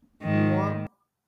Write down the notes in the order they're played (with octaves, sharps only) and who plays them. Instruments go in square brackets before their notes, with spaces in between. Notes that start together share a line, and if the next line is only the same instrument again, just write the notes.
[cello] G#2 D#3